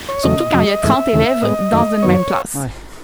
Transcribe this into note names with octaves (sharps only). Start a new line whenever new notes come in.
C#5
E2 C#3 F#3 A3 D#5
F#2 C#3 F#3
G#2 E3 A3 E5
D#2 C#3 E3 A3
A2 G#3 B3 D#5
F#2 D#3 A3
F#2 D#3 F#3 B3 C#5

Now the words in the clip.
surtout quand il y a 30 élèves dans une même classe.